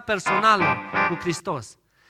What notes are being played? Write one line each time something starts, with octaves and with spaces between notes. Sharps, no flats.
D#3 G#3 B3 F4
G2 F3 G#3 D4 G4
G2 F3 G#3 D4 G4